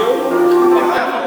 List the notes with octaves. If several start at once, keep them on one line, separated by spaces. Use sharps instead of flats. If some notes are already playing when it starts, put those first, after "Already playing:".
Already playing: F3 A3 C4 D#4 G4
F3 A#3 D#4 F4
F3 C4 G4 D5